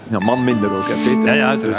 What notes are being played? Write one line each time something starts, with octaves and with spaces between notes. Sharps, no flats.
A5
D4
A3